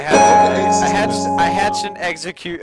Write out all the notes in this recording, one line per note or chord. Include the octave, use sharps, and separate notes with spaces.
F#2 G#3 G#4 G#5